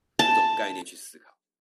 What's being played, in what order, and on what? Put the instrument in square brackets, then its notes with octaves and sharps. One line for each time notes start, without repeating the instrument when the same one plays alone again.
[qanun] A5